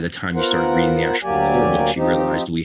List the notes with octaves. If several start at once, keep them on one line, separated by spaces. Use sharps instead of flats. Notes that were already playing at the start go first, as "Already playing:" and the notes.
B3 F4 A#4 C5 F#5
D2 F#3 A#3 G4 D5 G#5
F3 C4 D#4 G4